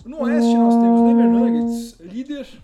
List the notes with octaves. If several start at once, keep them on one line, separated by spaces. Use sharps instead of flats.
A#3